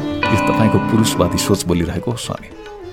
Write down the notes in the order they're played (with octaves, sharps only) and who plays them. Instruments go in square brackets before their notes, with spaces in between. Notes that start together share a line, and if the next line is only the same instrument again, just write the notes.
[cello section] D3 G#3 [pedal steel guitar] C4 D4 B4